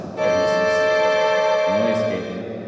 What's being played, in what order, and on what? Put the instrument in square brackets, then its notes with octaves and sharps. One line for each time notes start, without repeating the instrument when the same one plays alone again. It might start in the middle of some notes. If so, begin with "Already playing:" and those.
[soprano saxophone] A4 [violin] C5 D6 [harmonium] C#5 D#5